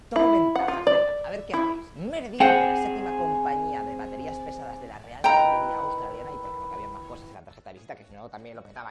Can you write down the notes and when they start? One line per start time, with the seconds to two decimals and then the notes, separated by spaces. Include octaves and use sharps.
0.16 E4
0.55 F#5
0.68 F4
0.87 D5
1.54 E4
2.40 C4 G#4 C5 F#5 G5
5.24 D#3 E4 B4 G5 A#5